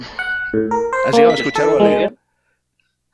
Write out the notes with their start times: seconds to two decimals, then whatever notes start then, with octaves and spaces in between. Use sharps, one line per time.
0.19 F#5
0.54 A2
0.71 A#4
0.93 C5
1.13 A#3
1.30 B6
1.56 A4
1.80 G#3